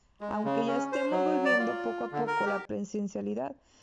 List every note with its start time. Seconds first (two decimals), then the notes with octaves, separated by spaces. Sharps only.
0.21 G#3
0.44 C#3
0.67 C#4
0.92 C5
1.12 F#3
1.45 D5
1.59 F4
2.12 D3
2.27 A#4
2.46 G4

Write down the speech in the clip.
Aunque ya estemos volviendo poco a poco la presencialidad,